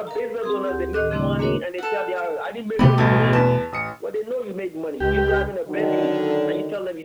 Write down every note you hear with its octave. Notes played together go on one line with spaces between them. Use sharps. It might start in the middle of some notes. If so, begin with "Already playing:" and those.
A#4 F5 A#5
C4 G#4 D#6
D2 G4
A2 D#3 D#5 D6 F#6
C#3 F3 A3 C4 D4 E4
A#3 D4 F#4 A#4 C#5
A4 F#5
B2 A3 B3 G4 B5
A1 D2 A4 D#6
E2 B4 A5
A1 D#6 C#7
C#2 G4
D3 D#3 F#3